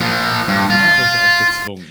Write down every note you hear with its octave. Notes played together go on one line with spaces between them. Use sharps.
A#2 F3
G2
F4